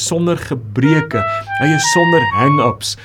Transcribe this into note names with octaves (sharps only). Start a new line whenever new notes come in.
A#4
E5
G5
A#5
C#6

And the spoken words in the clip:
sonder gebreke, hy is sonder hang-ups